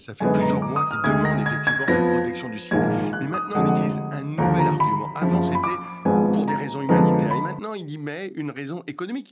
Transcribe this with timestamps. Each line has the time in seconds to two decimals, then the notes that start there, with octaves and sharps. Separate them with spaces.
0.20 F#2 D3 G#3 B3 G#5
0.41 A#5
0.62 D6
0.76 D#6
0.91 F6
1.04 D2 D3 G#3 G#6
1.25 A#6
1.46 G#6
1.67 G#6
1.88 F2 F3 B3 A#6
2.71 A#1 G#2 D#3 A#3 G#6
3.13 F#6
3.34 D#6
3.55 F1 F2 D3 G#3 F#5
3.69 F#5
4.38 D#2 D3 F3 A#5
4.59 A#5
4.80 B5
5.22 F#1 F2 F3
5.55 B5
5.64 D6
6.05 G#1 G#2 F3 G#3 B3 G#5
6.48 A#5
6.89 F2 D3 F3 G#3 B3 A#5
7.31 B5